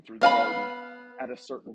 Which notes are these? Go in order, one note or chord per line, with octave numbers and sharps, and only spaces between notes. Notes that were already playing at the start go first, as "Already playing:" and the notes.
B3 F5 G#5 B5